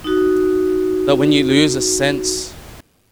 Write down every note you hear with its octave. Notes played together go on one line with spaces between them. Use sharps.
D#4 F#4